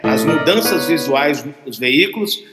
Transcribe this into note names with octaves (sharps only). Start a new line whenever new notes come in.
A2 A4 D#5 E5
A#4 D5 D#5
B3 B4 C#5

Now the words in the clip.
as mudanças visuais dos veículos.